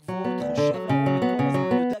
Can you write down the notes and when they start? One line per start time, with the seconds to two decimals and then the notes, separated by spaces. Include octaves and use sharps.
0.08 F#3
0.24 B3
0.40 D2
0.57 D3
0.74 F#3
0.89 C#3
1.06 F#3
1.22 B3
1.39 C#3
1.54 F#3
1.71 B3